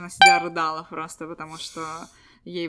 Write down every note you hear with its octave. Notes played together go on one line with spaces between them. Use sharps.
G5 D7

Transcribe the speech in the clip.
она сидела рыдала просто, потому что ей